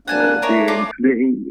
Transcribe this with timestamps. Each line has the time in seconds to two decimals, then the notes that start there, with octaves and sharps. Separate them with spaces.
0.08 A#3 D4 F#5 G#5 A5
0.42 A3 D4 A#4 C#5
0.68 F4 D5 A5